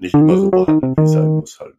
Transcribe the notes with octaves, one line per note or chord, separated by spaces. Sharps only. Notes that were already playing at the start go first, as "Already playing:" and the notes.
D3
D#3
F#3
G3
F#3
D#3
C3
D#3